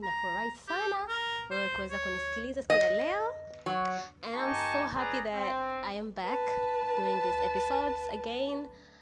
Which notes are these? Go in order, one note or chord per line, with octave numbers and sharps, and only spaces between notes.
A#5
G4
A#4
C5
C#5
D#5
F#3
A#3 D#4 G4 G#5 A5 C#6
C#4 G#4 B4 D5 A#5
C4
B4 A5